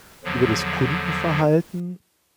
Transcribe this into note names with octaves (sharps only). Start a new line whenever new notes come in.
E2 D3 F3 F#3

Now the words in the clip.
über das Kundenverhalten,